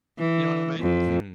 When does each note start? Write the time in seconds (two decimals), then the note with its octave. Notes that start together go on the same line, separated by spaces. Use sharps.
0.18 E3
0.80 F2